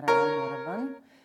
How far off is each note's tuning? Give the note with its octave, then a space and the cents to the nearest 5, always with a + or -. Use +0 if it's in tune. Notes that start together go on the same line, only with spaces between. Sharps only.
A#4 +0 C#5 +0